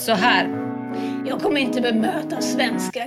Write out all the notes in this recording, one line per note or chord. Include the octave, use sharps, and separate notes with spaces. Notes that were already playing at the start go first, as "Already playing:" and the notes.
Already playing: B2
A3 C#4 F#4 A4
B2
A3 C#4 F#4 A4
D#3
G#3 B3 D#4 G#4
D#3
G#3 B3 D#4 G#4
F#3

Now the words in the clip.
så här. Jag kommer inte bemöta svenska